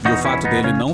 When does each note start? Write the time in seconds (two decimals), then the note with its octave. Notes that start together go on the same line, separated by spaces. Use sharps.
0.05 E2 B2 D#4 F#4
0.25 C#4 E4
0.45 B3 D#4
0.64 C#3 C#4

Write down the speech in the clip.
E o fato dele não